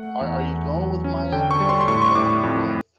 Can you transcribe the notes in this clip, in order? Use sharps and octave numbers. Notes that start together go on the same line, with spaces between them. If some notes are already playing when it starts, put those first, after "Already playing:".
Already playing: A3 F#5
E2
E2
F#3
C#4
D3 G5
C#6
G3
C6
C6
A2 C#6
C#6
A2 D6
F2